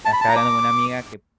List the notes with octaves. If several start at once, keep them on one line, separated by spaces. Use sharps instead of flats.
A5
B5
A5
A#5
D6